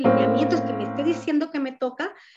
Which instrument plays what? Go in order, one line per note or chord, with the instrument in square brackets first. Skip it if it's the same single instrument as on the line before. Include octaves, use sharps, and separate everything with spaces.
[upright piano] A2 A#3 C4 C#4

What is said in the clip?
lineamientos que me esté diciendo que me toca,